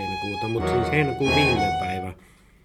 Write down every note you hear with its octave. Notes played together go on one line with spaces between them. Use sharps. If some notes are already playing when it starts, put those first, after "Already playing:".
Already playing: G#5
E2 D#3 F#3 F#5
E2 D#3 A3 C4 G#5
F#5